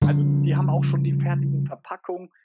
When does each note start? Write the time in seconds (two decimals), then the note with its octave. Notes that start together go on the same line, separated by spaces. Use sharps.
0.02 C#3 F3 G3 C4